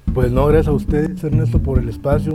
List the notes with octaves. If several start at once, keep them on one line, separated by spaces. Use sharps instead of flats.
E2
F2
G1
E1
G#3
F#3
A#2
D#2
D4
G2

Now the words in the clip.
Pues no, gracias a ustedes, Ernesto, por el espacio.